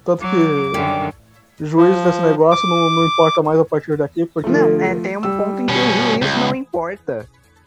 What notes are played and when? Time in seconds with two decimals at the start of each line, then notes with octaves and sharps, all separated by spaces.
0.21 F#3 D6
0.74 F#2 D3 D#3 G3
1.77 F3
2.51 D6
4.44 F3 A3
5.23 G3 E6
5.69 B2 C#4
6.22 C#2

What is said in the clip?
Tanto que juiz desse negócio não, não importa mais a partir daqui, porque. Não, é, tem um ponto em que o juiz não importa.